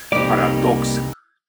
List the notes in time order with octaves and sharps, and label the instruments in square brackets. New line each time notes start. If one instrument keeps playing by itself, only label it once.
[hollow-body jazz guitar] C2 D5 [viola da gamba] F2 B3 D#4 [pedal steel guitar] G3 A#3 G4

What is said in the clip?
парадокс